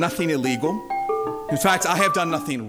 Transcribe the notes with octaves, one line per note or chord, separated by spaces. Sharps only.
C5
C5
C#4
F4
G5
A4
D#4
E5
B5
C#5
D6
D4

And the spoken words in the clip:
nothing illegal. In fact, I have done nothing